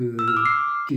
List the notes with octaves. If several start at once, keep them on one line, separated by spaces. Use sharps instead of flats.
E6
F6
D6
C7